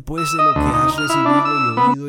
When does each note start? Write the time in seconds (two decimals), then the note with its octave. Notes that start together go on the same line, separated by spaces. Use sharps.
0.18 E6
0.39 D#5
0.56 D2
0.74 D#4
0.98 F6
1.09 E4
1.26 D4
1.45 E6
1.77 B3